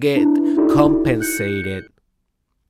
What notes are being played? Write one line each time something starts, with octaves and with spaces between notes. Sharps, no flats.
D4 E4 B4
D#4 E4 F#4 G4 A4 D5
F#6 G6 C#7